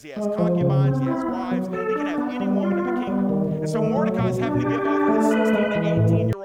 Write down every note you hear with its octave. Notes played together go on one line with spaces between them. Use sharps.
G#3
F3
C#3
C4
E4
B3
F#3
A4
D4
B3
G3
F4
B3
G3
D#3
D#3
A3
F#3
B2
D4
G4
D4
A3
B4
G#3
E3
A2